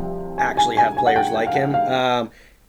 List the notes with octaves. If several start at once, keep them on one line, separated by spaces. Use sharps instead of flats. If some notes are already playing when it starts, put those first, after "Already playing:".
Already playing: C2 C3 F3
G#5
G#5
G#5
G#5
F#5
G5
G5
F5
F#5
F5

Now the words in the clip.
actually have players like him. Um,